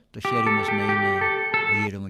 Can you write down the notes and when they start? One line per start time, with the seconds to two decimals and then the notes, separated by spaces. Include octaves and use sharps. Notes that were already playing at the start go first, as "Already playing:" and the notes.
0.25 G4
0.47 A4
0.68 G4
0.89 G4
1.21 A4
1.54 A4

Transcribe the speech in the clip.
το χέρι μας να είναι ήρεμο